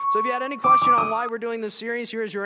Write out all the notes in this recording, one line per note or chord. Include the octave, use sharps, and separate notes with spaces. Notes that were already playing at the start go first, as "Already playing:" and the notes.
Already playing: C#6
D6
D6
D#6